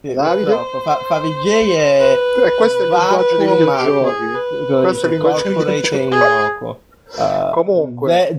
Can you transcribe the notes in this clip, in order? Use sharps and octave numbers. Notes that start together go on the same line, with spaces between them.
B4
C5
B4
B4
B4
G4
G#4
B4
B4
G#4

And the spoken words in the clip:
Sì, Davide. Fa- Favij è. E questo è il linguaggio dei videogiochi. Questo è il linguaggio dei videogiochi. Uh, Comunque.